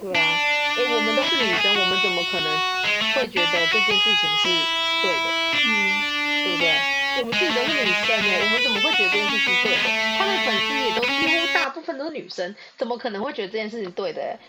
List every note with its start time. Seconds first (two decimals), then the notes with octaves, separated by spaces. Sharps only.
0.15 D4
1.23 E4
1.40 A3
1.53 F#4
1.59 G#4
1.76 F#4
2.84 G#3
3.01 A3
3.37 D4
3.56 E4
3.73 F#4
3.91 G#4
4.45 E4
5.53 D4
6.61 C#4
7.33 G#3
7.50 A3
7.68 G#3
7.86 G#3
8.05 A3
8.22 G#3
8.40 E4
8.58 B4
8.76 A4
8.94 F#4
9.12 D4
9.30 C#4
9.47 B3
9.66 B3
9.76 G#3
9.84 A3
11.04 B3
11.10 C#4
11.28 C#4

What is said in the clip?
对啊，诶，我们都是女生，我们怎么可能会觉得这件事情是对的？嗯，对不对？我们自己都是女生哎、我们怎么会觉得这件事情是对的？他的粉丝也都几乎大部分都是女生，怎么可能会觉得这件事情对的、欸？